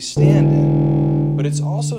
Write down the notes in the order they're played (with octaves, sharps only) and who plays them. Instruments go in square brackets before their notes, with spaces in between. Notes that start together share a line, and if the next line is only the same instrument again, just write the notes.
[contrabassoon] E1 [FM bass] D3